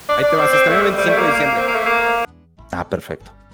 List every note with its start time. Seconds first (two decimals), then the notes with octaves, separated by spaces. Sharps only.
0.09 D4
0.23 D4
0.39 C4
0.52 C4
0.68 A3
0.83 G3
0.97 G3
1.08 A3
1.17 A#3
1.27 A#3
1.57 C4
1.67 A#3
1.75 A3
1.85 A#3